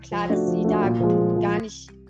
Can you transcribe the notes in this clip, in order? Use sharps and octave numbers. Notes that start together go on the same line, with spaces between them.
F3
A3 D4 F#4
F3
A3 D4 F#4
A#2
F3 G#3
A#2
F3 G#3